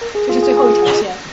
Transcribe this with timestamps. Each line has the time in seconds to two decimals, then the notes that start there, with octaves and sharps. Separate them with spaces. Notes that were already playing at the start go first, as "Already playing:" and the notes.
0.01 A#4
0.15 G#4
0.29 F4
0.43 G#4
0.57 G#4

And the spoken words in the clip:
这是最后一条线。